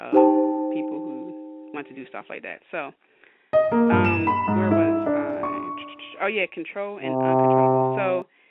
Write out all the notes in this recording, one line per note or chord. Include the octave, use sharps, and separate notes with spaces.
D#4 G4 C5 G5 A5
D#5
A#3
G2
E7
B5
G#2
E4
D4
C#6
C3